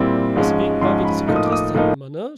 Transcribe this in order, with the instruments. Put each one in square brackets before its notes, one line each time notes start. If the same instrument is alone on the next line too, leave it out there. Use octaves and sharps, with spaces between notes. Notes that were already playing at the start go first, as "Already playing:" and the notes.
Already playing: [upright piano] A#2 G3 C4 E4
G#2 F3 G#3 C#4
G#2 F3 G#3 C#4 C6
B5
A2 F3 A#3 D#4
D#6
D6
D#6
A2 F3 A#3 D#4